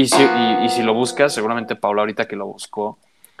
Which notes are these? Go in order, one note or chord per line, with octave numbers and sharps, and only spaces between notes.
F3 A#3 B3 F#4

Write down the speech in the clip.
y, si, y, y si lo buscas, seguramente Paula ahorita que lo buscó,